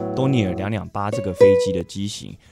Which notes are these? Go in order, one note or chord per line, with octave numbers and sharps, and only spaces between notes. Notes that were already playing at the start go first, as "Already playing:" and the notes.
Already playing: A2 F#3 B3
C#5
B4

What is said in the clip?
多尼尔两两八这个飞机的机型，